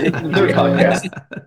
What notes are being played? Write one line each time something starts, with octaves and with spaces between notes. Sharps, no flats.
A#2 F3 C#4 G#4 C#5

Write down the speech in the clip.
third podcast.